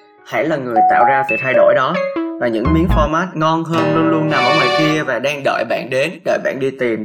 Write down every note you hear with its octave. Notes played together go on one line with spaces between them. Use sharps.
F#5
G#5
E7
D5
C#5 D5 D#6 C7
E4
D#2 E3 F#3 C6
G#1 A#2 G#3 G#6
A#2 G3
F#4 D5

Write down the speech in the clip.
hãy là người tạo ra sự thay đổi đó và những miếng format ngon hơn luôn luôn nằm ở ngoài kia và đang đợi bạn đến, đợi bạn đi tìm,